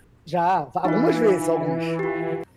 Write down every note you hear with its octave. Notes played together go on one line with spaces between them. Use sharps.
E3 D#4 F4
F4 G4